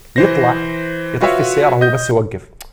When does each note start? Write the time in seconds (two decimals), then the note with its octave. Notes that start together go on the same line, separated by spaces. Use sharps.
0.16 E3 C5 A#6
1.21 F4 F#4 B4 C#5 E5 F5
1.81 D#5 G6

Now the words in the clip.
يطلع يطفي السيارة هو بس يوقف